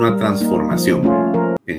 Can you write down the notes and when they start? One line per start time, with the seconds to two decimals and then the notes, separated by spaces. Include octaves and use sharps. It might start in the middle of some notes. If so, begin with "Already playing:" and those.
Already playing: A#4
0.09 G3
0.41 A#3 D#4
0.71 F3
1.03 A3 C#4 F4
1.34 F3 A#4